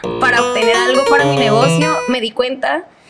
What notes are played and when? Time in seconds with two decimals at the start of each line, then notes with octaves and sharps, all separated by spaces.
0.04 A#1
0.37 B3
0.62 A#4
0.74 F#4
0.94 C#5
1.07 A#4
1.19 C#3
1.37 C#3
1.62 E3
1.81 B4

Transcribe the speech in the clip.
para obtener algo para mi negocio, me di cuenta